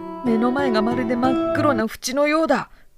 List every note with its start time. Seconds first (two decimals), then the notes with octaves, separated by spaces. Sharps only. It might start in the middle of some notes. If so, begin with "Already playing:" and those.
Already playing: F#3 E4
0.26 C#4 F#4
0.58 E4 F#4
0.91 A2 A4
1.24 E4 E5
1.57 A2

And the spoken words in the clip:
目の前がまるで真っ黒な縁のようだ。